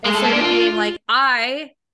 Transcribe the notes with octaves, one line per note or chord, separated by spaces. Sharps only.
G#3
A4
A#3
D4
F4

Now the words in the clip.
instead of it being like I